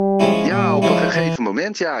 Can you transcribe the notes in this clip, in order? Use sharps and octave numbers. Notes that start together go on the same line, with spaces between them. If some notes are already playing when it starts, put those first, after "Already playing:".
Already playing: G3
F3 G#3 C#4 E4
A#2 G3
F3 G#3 C#4 E4
E3